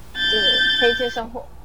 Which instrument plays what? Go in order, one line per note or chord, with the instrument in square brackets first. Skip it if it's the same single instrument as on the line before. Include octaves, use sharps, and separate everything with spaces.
[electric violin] G6 A6